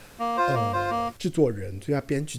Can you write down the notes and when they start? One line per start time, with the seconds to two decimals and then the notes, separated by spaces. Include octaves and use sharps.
0.19 A#3
0.37 F4 C5
0.54 A#3
0.73 F4 C5
0.90 A#3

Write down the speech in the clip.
呃，制作人、最佳编剧。